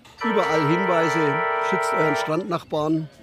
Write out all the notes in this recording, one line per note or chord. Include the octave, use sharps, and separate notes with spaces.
A4 A#4 D5 E5 G5 B5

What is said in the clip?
überall Hinweise, schützt euren Strandnachbarn,